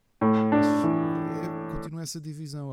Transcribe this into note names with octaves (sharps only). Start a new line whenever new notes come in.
A2
D4
E3